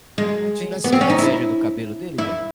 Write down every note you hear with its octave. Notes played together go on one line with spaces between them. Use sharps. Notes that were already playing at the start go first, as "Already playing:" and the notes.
G#3
B3
C4
C#4
D#4
E4
E4